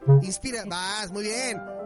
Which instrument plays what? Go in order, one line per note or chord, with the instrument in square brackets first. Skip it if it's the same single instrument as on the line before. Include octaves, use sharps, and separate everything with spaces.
[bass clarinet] C#3